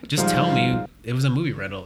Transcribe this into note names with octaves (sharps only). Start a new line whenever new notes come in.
G#2 F3 G3 F4 F5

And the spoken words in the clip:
Just tell me it was a movie rental.